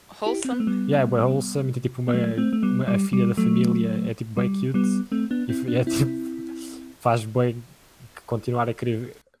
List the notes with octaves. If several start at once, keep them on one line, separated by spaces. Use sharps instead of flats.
E4 G4
C4
B3
A3
G3 B3
B3
F#3 A3
A3 C4
A3
G3 B3
G3
G3
F#3 A3
G3
G3 B3
A3 C4
B3 D4
C4 E4
B3 D4
C4 E4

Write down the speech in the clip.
Wholesome. Yeah, é bem wholesome e tem tipo uma, uma. A filha da família é tipo bem cute e é tipo. Faz bem continuar a querer.